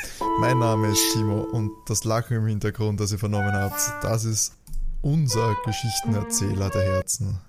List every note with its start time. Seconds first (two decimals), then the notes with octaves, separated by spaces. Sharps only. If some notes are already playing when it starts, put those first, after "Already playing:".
0.21 E4 A4 B5
3.34 F#5
3.71 D4
5.30 B4
5.71 G5
6.08 A#3
6.69 C#5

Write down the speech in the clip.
mein Name ist Timo und das Lachen im Hintergrund, das ihr vernommen habt, das ist unser Geschichtenerzähler der Herzen.